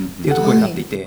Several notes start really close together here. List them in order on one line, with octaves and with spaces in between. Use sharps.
G4 A4 F#5